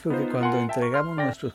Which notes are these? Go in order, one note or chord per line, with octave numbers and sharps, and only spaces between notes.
B3 D#4 F4 C5
F4 A#4 F#5 G#5 C6
E5 G5 A5
A#4 C#6
C6 F6
D3 D5 G5 A#6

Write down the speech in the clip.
porque cuando entregamos nuestros